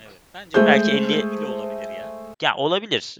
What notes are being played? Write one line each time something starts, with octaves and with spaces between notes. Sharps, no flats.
G#3 A3 G#4 C5 G6